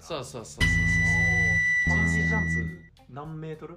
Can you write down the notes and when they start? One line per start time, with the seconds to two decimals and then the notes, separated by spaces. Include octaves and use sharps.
0.61 G#1 E2 B6
1.87 E2